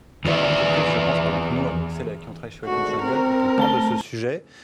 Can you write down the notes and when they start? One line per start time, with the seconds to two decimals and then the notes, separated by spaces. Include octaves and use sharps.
0.25 E2 E3 D5 E5
2.65 G#1 D3 A3 F#4
3.02 C4 A#4
3.58 A3 A5 G7